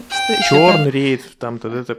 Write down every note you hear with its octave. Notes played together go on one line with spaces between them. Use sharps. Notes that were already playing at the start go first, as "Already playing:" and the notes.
G5
F5